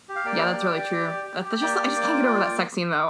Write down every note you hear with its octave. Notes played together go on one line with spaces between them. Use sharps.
G4
F5
A#3 D5 G5
G4
G4
G4
G4
G4
G4
G4
A#3 D5 G5
A#3
A#3
F4
A#3
A#3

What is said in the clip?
Yeah, that's really true. That's just I just can't get over that sex scene though.